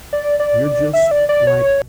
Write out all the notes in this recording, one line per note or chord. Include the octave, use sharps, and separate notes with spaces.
D5
D5
E5
D5
D5
C#5